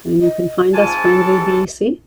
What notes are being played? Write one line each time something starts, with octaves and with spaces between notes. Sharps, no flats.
D#5
G#2 C3 F4 G#5 A5
G4 A4
G4